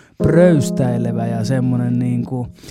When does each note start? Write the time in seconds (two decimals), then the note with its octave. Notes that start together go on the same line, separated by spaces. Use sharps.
0.20 F3 G#3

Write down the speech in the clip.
pröystäilevä ja semmoinen niin kuin,